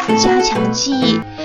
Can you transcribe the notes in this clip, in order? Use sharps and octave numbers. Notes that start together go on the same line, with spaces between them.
A2 A3 A4
F#4
A4
B2 A3 B4
E3 A3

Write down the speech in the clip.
加强记忆，